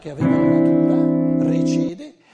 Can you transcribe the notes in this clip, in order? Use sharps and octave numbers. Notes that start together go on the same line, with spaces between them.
E3 C4 D4 E4